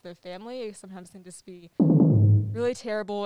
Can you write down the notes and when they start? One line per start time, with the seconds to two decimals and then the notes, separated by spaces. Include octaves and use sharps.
1.80 D#3
1.90 D3
2.00 D#3
2.10 G#2